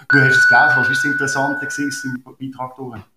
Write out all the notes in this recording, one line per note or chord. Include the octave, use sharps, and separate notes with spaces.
F#6 G6